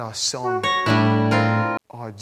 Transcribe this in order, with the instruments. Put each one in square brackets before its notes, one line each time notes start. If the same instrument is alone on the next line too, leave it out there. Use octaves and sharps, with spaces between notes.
[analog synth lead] F#4
[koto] C#5 [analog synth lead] A#6
[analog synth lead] A2 [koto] G3 D4 E4
[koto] C4 F4 A#4